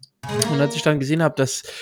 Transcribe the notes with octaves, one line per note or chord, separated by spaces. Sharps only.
C#3
G#3
A#2
A3
A#3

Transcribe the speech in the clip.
Und als ich dann gesehen habe, dass